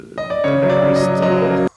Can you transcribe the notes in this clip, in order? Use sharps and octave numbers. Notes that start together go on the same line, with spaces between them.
D#5
D5
C#3 C#5
F#3
D5
C#3
D#5
F#3
F#3 D#5
A#3